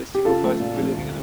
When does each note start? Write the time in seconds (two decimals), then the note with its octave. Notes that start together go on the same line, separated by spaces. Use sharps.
0.15 G4
0.25 C#3 F4 A4
0.42 F3 A3
0.60 A#2
0.78 F3 A3 D4
0.96 D2